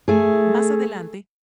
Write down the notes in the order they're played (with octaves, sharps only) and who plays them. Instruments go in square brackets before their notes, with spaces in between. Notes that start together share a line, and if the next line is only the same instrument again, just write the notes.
[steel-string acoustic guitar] A3 G#4